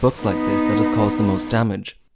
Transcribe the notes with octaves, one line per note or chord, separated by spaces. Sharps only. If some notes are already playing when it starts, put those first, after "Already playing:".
B3 D#4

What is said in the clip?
books like this that has caused the most damage.